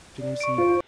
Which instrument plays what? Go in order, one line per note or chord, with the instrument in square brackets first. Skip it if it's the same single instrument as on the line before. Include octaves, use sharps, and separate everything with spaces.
[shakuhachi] D5
[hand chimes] C#6 D7
[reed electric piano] F4 [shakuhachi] C5